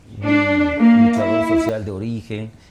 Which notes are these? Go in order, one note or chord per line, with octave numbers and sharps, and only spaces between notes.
D4
A#3
E4